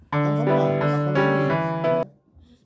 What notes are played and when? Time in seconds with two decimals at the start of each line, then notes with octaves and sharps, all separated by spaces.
0.12 D3
0.47 G3 B3 E4
0.81 D3
1.15 G3 C#4
1.50 E3
1.84 B3 E4